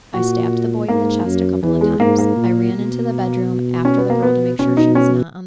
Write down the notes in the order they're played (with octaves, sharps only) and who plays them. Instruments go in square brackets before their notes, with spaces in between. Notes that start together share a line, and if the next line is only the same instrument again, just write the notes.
[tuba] A#2 [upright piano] F#4
[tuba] G#2 [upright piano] A#3
[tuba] F#2
[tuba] E2 [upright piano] E3
[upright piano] G#3
[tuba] G#2 [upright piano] A#3
[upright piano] A#3
[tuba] A#2
B2
[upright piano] C#4
B3
A#3
B3
[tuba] B2 [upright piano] C#4
[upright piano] D#4
C#4